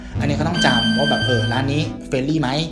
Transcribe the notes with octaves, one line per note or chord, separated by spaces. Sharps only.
F#2 A#2 A3
E3 A3 G6
A2